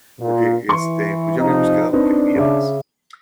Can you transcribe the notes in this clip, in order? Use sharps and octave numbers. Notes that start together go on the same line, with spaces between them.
A#2
E3 C6 C#6
C3 F3 D#4
C4 D4 D#4 B4
C#3 E5 D6